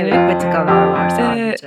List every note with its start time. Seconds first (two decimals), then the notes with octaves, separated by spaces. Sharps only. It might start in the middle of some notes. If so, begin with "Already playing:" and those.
0.11 F2 F4
0.40 F3
0.68 F2 G4
0.95 F2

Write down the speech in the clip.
Evet, patikalar var sadece.